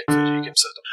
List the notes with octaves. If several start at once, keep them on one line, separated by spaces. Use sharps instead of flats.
D3